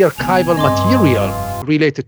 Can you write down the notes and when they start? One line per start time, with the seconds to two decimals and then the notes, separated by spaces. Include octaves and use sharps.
0.18 B1 C#3 B3 G#5 F7
0.57 G2 C4 D#5 C6 D6
1.14 F1 F4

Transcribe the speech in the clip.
archival material related